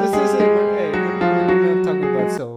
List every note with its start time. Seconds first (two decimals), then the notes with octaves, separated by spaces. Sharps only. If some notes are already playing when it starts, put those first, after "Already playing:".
Already playing: G3 G4
0.13 G#3 G#4
0.40 G#3 G#4
0.94 F#3 F#4
1.21 F3 F4
1.48 F#3 F#4
2.03 G#4
2.19 G#3 G#4